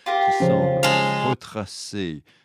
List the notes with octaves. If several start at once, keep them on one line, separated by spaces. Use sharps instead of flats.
F4 G4 A#4
C#3 F3 C#4
G#3 F5 A5 G6